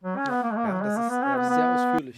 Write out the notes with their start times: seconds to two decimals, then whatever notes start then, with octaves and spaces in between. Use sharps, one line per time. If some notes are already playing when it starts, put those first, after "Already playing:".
0.03 F#3
0.17 C#4
0.30 B3
0.43 A#3
0.51 G#3
0.57 A#3
0.70 F#3
0.83 G#3
0.97 A#3
1.10 B3
1.23 C#4
1.36 B3
1.49 B3